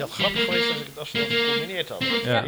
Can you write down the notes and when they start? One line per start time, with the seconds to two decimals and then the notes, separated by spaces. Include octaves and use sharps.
0.20 G3
0.36 A#3
0.51 A#3
1.15 A#3
1.30 A#3
2.01 C4
2.10 A#3